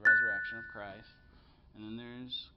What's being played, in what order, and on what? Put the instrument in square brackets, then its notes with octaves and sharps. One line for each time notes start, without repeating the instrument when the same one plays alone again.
[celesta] F#6 A6